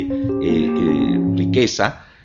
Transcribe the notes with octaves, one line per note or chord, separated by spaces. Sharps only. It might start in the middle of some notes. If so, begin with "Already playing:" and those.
Already playing: C#4
C5
G4
A#3
G4
C#4
F3
G#2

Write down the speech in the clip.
eh, eh, riqueza,